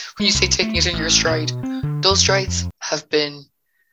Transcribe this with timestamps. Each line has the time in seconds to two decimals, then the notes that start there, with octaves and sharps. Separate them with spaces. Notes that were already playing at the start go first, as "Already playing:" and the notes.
0.20 G#3
0.34 C2
0.62 A3
0.75 D#2
0.93 A1
1.31 B2
1.63 C4
1.83 D3
2.10 F2
2.28 C3
2.47 F2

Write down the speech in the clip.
When you say taking it in your stride, those strides have been